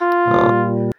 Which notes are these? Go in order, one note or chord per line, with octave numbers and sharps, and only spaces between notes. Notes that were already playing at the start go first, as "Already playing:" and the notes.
Already playing: F4
A#2 G3